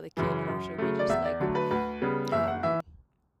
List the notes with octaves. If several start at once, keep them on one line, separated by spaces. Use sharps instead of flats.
F#2 C#3 E3
F#2
C#3 F#3 A3
D5
E2 E5
D5
D3 F#3 A3
B4
D2 B4
C#3 G3 B3
F#1 E5
F#5
E3 E5